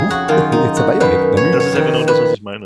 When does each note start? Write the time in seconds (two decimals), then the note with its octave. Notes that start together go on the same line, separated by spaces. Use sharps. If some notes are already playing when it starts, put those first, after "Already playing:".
Already playing: F2 C#3 G#4
0.10 F#4
0.28 F#2 D#3 F4
0.52 D#4
0.77 F#4
1.00 F#2 D#3 B4
1.37 C#5
1.60 C#5
1.72 F2 D#3
2.08 B4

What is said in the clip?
huch, jetzt der Ball ja weg. Na nü. Das ist ja genau das, was ich meine.